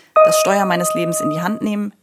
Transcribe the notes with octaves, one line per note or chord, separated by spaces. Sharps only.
D#5 D#6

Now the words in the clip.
das Steuer meines Lebens in die Hand nehmen.